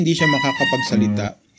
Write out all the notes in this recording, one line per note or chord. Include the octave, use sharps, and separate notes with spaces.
B5
A#5
G#2